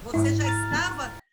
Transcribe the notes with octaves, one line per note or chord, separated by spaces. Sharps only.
G#2 E4
A#5 F6 A6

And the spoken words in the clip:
Você já estava